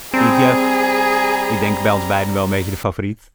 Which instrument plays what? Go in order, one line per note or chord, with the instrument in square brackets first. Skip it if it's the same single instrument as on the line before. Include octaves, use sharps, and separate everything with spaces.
[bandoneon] G3 A#5 [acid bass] C4 [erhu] G#4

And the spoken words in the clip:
ETF, ik denk bij ons beiden wel een beetje de favoriet.